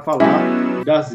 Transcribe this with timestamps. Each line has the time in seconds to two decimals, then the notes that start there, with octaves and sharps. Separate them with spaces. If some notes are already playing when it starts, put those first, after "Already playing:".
0.20 F#3 G#3 B3 C#4 E4 G4 E6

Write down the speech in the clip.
falar das